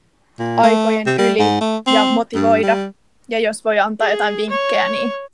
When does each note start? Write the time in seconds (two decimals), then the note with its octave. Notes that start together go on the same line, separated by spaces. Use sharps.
0.39 A#2
0.63 A3
1.06 C3
1.18 G3
1.39 G#2
1.61 A3
1.87 C4
2.35 G2
2.63 G3
4.00 G#4
4.49 C#5